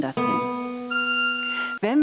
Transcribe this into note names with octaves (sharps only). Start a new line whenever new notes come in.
B3
F6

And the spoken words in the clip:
da drin. Wenn